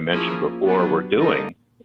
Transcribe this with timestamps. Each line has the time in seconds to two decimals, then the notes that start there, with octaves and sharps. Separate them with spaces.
0.11 F3 A#3 C#4 E4 G#4
0.64 F#3 B3 D4 G4 B4
1.17 D3 G3 A#3 D#4